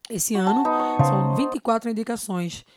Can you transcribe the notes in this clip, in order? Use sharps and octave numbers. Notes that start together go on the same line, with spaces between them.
F#4
A5
B3 D#4
C#6
C#3 C5 F5 A5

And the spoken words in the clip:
Esse ano são 24 indicações.